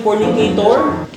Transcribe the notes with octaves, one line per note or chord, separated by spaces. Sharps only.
E3 F3 A3 B3 D4
E2 G2 F3 F#3
F#4 G#4 C5 C#5
D2 C#6
F2 D#3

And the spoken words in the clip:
fornicator